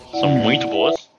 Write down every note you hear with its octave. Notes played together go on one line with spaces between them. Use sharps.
E4 D5 F#5
E4 B4 E5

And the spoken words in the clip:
São hum. muito boas.